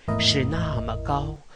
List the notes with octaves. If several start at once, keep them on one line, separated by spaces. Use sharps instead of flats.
G#1 E2 A2 E4 A#4 D#5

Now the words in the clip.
是那么高，